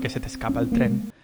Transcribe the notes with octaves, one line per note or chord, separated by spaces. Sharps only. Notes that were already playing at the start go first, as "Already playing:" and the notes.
Already playing: C4
C#4
C4
A#3
G#3